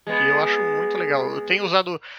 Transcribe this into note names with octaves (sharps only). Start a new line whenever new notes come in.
G#3 B3